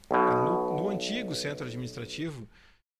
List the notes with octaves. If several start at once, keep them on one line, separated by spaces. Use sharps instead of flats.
B1 B2